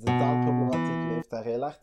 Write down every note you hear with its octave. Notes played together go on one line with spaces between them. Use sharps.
B2
E3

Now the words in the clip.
De taalproblematiek leeft daar heel hard.